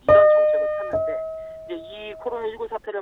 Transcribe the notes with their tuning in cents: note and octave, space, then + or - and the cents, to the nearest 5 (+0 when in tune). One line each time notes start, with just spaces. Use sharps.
D#5 -40
D#5 +45